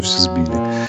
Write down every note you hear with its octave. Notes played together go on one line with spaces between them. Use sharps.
F#3
A#2